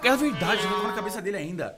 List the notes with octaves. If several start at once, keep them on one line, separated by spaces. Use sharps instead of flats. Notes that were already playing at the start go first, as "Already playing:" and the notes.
Already playing: E3
A3
G#3
F#3